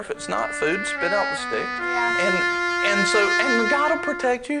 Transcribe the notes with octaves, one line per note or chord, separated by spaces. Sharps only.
D4
C#4
B3
F4